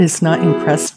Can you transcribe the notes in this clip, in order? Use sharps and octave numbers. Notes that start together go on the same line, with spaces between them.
F#3 B3 E4 G#4